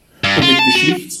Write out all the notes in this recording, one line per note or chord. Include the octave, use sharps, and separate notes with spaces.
G2
F4
A5
F#4